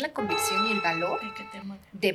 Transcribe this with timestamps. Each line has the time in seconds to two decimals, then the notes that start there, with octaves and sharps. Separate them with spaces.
0.19 G#4
0.29 A4 E6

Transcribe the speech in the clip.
la convicción y el valor de